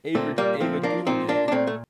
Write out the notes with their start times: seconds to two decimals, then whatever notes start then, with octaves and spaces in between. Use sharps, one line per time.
0.15 A#2 A3 C4
0.38 G3 A#3
0.60 F3 A3 C4
0.83 A#3 D4
1.07 A#2 C4 D#4
1.29 A#3 D4
1.48 D4
1.51 A#2 A3 C4
1.67 A3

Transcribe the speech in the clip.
Ava, Ava DuVernay,